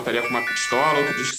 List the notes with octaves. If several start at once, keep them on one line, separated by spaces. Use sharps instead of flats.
D7
D6 C#7
B6
F#6 A6
A6
D6 C#7
C#7
F#6 B6
G6